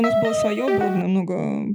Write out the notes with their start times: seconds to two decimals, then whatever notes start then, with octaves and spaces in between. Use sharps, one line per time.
0.04 E5
0.25 D#5
0.68 G4
0.81 F#4